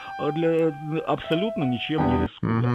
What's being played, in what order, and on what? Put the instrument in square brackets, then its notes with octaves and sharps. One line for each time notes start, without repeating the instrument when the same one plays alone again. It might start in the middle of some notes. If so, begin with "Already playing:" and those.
Already playing: [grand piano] G5
E5
F#5
E2 D3 G3 B3 G5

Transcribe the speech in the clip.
а для, абсолютно ничем не рискуя.